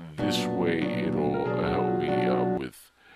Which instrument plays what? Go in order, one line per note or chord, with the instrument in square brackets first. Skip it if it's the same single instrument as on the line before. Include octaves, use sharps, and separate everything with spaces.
[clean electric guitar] B1 A#2 F#3 B3 D4 [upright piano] F#4
[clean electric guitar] B1 A#2 F#3 B3 D4
[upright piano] A#4
[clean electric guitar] B1 B2 F#3 D4 [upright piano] G#4
[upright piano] F#4
F4
[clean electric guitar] B1 B2 F#3 D4 [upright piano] F#4
[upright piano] F#4